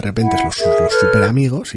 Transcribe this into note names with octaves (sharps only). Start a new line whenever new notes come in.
E4 F#5
G#4 A#4 E5
A4 B4 C#5 F6